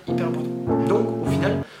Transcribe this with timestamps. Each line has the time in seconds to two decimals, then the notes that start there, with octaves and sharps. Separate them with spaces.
0.08 C3 F3 A#3 F4
0.67 A#2 A3 C#4 A4
1.26 F#2 C#3 F#3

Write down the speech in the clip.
hyper important. Donc au final,